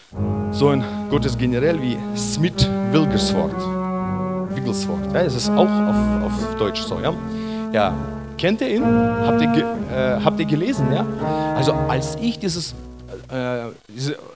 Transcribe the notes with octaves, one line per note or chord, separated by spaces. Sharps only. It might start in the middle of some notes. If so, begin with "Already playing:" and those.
G#1 F#2 C#3 G#3
B1 A#2
G#3
A#1 A#2
G3
C#2 C#3
F#3
G1 G2
G3
D2
C#3
G#3
B1 B2
A3
F1 D#2 C#3 A3
C#2 C#3
A#1 G#2 A#3
F1 D#2 C#3 G#3
C#2 C#3 A3
D#3
D2 C#3
B1 B2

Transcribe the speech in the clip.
so ein Gottesgenerell wie Smith Wigglesworth. Wigglesworth, ja, das ist auch auf, auf Deutsch so, ja. Ja, kennt ihr ihn? Habt ihr, äh, habt ihr gelesen, ja? Also als ich dieses, äh, diese,